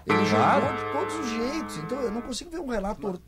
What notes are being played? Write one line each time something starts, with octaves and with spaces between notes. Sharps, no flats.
G#2 A4 B6 D7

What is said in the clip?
Ele claro. jogou de todos os jeitos. Então eu não consigo ver um Renato